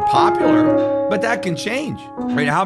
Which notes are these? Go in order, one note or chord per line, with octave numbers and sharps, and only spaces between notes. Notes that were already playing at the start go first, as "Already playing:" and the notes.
Already playing: G#4
F4
D#4
C#4
B3